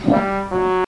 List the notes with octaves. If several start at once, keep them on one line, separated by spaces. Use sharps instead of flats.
G3
F#3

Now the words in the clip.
Ja.